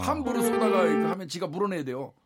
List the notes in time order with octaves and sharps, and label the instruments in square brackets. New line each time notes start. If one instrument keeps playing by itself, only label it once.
[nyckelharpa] A#3
[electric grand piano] G4
A4
G4
[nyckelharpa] A3